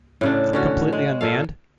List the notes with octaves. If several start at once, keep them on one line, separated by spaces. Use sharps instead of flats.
A2 C#3 D4
D3 C#4 F#4
G#3
A#2 A4 F5